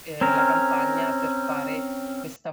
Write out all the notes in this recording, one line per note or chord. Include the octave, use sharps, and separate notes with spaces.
C4 C#4 A#4